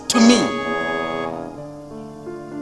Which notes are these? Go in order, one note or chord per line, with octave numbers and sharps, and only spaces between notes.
G2 G#4 C#5 C#6
E2